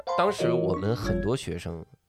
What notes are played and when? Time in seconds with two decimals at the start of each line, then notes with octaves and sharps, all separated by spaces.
0.07 C5 F5 F#5 A5 B5 C6
0.39 E3 F4 F#4 A#4 C#5 D#5
0.74 D4 C#6
1.03 G1 G3 F4 C#5 G#6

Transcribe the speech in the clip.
当时我们很多学生